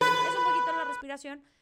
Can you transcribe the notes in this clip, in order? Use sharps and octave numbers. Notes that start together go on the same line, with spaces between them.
B4